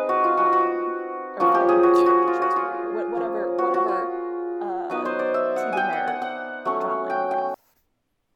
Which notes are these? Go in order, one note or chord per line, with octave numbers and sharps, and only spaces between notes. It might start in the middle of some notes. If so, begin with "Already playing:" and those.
Already playing: G#3 C4 D#4 B4
F#4
F4
F#4
F#4
F3 A#3 C#4 F4 F#4
G4
G#4
F#4
F#4
F4
F#4
F4
F3 A#3 C#4
F#4
F#4
F4
F#3 B3 D#4 B4
C5
D5
E5
F#5
G5 G#5
F#5
F#5
F#5
F#3 A3 C#4
G5
G5